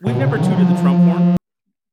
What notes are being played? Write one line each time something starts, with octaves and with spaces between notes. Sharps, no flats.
B2
C#3
D#3
F#3
F3